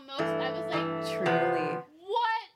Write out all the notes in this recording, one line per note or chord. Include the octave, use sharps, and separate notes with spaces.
G2 E3 A3
G2 E3 A3
E2 C3 F3 B3